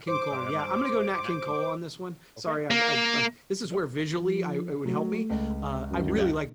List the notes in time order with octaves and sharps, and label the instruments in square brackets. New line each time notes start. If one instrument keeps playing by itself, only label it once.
[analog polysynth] C5 D6
[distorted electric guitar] A#3
[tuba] F3
[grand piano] F#3 [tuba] A3
[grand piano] C#2
[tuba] F#2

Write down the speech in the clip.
King Cole. sorry, yeah, I'm gonna go sorry. Nat King Cole on this one. Okay. Sorry, I, I, I, this is where visually I, it would help me. Uh, I really like